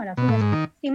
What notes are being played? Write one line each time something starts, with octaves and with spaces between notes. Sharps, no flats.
B2
A2
G#2
D#3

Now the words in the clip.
a las niñas. Sin